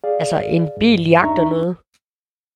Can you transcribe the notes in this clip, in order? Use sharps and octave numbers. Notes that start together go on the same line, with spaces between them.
G#4 D5 F5
G2
D#2 D4 D#4 E5 A#5 C#6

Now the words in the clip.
altså en bil jagter noget.